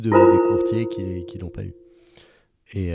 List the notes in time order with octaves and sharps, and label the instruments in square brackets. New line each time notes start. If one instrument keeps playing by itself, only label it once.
[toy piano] E4 F4 A#4 C5 A#5 B5